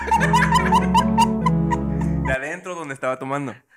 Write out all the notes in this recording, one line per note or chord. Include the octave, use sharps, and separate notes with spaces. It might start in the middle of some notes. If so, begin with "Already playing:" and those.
Already playing: C#2 C#3
E3 G#3
F#3 A3
F#3 A3
C#2 C#3 E3 G#3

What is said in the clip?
De adentro donde estaba tomando.